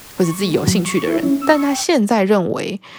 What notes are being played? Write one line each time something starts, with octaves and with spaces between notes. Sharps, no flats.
C#6
G#3
F#4
F#3
C#6
E4
C#4
E6
C#6
G5